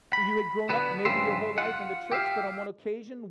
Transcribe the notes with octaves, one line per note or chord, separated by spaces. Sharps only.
B5
D3 B3 F#4 B4
G2 C#3 F3 G4 E5 C6
F4 F#5
G4 E5 F5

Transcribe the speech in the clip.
You had grown up maybe your whole life in the church, but on one occasion,